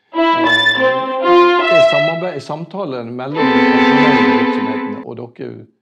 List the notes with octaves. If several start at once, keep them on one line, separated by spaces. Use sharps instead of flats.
E4
A6
C4
F4
E5
B3 C4 G#4 A4 B4